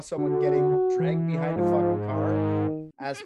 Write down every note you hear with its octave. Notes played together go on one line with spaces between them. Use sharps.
D3 F#4
E3
G#2 F3
D#3